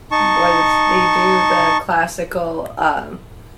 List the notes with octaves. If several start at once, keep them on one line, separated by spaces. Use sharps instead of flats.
D#4 A5 C#6